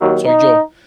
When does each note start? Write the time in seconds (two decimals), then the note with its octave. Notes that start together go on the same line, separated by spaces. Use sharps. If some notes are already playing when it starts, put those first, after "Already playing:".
Already playing: D#2 D#3 F#3
0.25 D#4